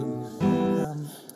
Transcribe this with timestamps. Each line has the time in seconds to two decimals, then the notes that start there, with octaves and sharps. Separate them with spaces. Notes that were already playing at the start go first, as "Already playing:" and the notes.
Already playing: B2 A3 D#4
0.40 E3 G3 B3